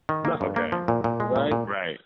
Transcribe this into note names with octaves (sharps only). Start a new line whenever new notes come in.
D#3
A#3
G2
A#3
F3
A#2
A#2
G#3
A#2
A#2